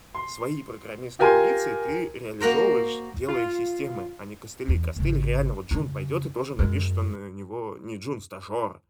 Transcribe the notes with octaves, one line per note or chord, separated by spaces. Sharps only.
C6
F4 G4 A#4 G#5 A#5 C6
A#3 F#4 A#4 C5
F4
E2
G#1 C#3
F2 C#3
F#2 G#3